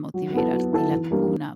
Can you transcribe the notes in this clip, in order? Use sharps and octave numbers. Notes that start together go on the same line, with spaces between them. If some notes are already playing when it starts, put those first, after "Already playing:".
F#3
B3 E4 A4
F#3
B3 E4 A4
E3
G3 A#3 D4